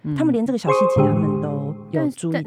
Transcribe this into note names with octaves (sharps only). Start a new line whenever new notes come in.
G#4 C5 C6 C#6 D#6
A2 D3 G#3 G4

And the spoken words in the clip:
他们连这个小细节，他们都有注意但。